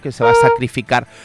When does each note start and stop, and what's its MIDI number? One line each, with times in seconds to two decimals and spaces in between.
0.22 0.52 70